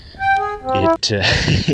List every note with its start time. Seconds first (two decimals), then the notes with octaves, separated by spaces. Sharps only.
0.20 G5
0.38 G#4
0.62 C4
0.80 E4